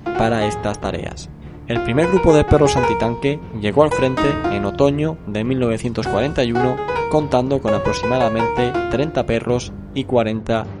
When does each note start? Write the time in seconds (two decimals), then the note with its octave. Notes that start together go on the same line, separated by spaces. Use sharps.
0.06 F4
0.15 F#4
0.41 G#4
1.75 F4
2.03 B4
2.16 A#4
2.29 G#4
2.48 F#4
2.65 G#4
2.77 B4
2.83 A#4
3.91 B4
4.17 D#4
4.44 F4
6.05 F#4
6.55 F#4
6.60 G#4
6.77 G#4
6.88 B4
6.96 A#4
7.68 C#5
7.85 B4
8.03 B4
8.21 C#5
8.39 A#4
8.57 F#4
8.74 F4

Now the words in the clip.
para estas tareas. El primer grupo de perros antitanque llegó al frente en otoño de 1941 contando con aproximadamente 30 perros y 40